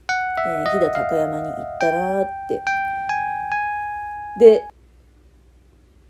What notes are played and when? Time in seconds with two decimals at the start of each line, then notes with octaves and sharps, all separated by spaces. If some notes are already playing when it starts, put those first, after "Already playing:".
0.09 F#5
0.38 E5
0.66 D#5
0.95 F5
1.81 G5
2.67 G5
3.09 G#5
3.52 G#5